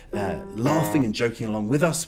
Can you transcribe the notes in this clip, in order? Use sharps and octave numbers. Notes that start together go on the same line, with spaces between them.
G3
G#2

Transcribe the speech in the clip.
uh, laughing and joking along with us.